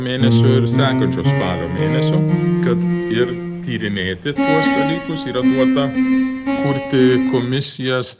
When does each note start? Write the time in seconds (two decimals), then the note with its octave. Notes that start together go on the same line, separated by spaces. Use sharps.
0.20 A#2
0.72 C3
1.25 C#3
1.78 D#3
2.30 F3
2.82 F3
4.38 C#4
5.43 C4
5.95 C4
6.47 C#4
7.00 C4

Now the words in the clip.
mėnesio ir sekančio spalio mėnesio, kad ir tyrinėti tuos dalykus yra duota kurti komisijas